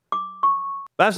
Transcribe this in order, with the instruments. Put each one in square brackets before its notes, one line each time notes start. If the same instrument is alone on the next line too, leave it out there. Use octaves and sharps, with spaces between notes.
[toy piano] D6
C#6